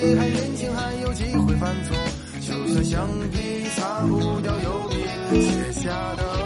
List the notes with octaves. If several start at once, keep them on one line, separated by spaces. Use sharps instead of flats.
F#2 D3 A3 E4 B4
E2 D3 G#3 D4
D3 F#3 A3 E4
A2 E3 A3 C#4 E4
F#3 B3 E4 A4